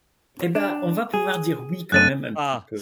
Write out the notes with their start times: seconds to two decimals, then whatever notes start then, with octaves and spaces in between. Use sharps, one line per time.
0.55 D4
1.14 G#4
1.92 F#2 A3 D4 F#6 A6 D#7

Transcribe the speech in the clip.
Eh ben, on va pouvoir dire oui quand même un ah, petit peu.